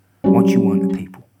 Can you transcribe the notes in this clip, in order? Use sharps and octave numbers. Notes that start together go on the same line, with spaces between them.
F#3 G3 C#4